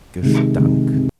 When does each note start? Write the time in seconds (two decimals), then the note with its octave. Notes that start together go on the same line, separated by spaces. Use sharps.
0.23 C3 D#3 G#3
0.58 C3 D#3 G#3
0.94 C3